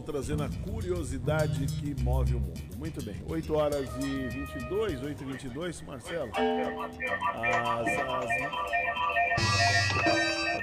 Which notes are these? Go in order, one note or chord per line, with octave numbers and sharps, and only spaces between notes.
G2 B2 D#3 A3
A#1 F2
F#1 C3 D#3
C2
D#5
B3 A4 D#5 F5 G5
G2 A#2 C#4
E4 D5 D#5 G5